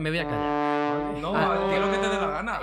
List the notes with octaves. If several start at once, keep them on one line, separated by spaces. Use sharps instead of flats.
D3
G3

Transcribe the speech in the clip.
me voy a callar, ¿vale? No, Ah, di lo que te dé la gana.